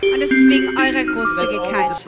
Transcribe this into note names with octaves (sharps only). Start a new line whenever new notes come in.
G4
C4
F#4
D#4
F6
D6
C5
G#5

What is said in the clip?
Und das ist wegen eurer And so that's always Großzügigkeit.